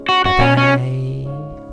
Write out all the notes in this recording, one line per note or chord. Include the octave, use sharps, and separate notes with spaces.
F#4
F#4
C#4
C#4